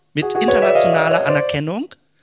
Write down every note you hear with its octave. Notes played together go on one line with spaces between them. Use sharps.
F#4 G#4
F#4 G#4
B4 C#5
D5 E5
D#5 F5
D5 E5
C#5 D#5
C5 D5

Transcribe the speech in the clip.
mit internationaler Anerkennung,